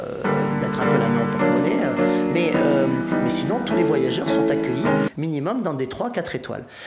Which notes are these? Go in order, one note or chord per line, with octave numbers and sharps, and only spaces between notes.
D3 G3 A#3
D3 G3 A#3
F#3 A#3 D4
F#3 A#3 D4
E3 G3 B3 D#4
E3 G3 B3 D#4
E3 A3 C#4
E3 A3 C#4
C3 D#3 G#3 C#4